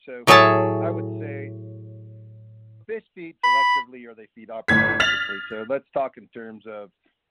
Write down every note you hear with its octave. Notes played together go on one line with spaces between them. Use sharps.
A2 F#3 G#4 C#5 E5 A5
B5
G1 A2 G#6 B6
F6 A6 B6 F7 F#7